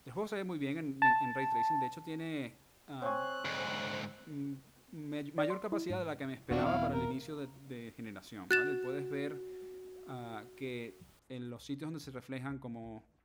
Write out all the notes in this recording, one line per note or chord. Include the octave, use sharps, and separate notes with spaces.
A5
C4 C#5 G#5 C#6 F#6
D2 G#2
D5
C6
E4
G#2
D#1 B3 C4 D4 F4 F#4
E4 F5
A#4
F#4 F#6 A6 E7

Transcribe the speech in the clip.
el juego se ve muy bien en, ray tracing. De hecho, tiene ah, mayor capacidad de la que me esperaba para el inicio de, generación. ¿vale? Puedes ver ah, que en los sitios donde se reflejan como